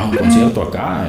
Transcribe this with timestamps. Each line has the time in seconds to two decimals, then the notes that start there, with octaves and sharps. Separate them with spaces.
0.12 F4
0.17 C5
0.22 A#3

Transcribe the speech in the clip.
a un concierto acá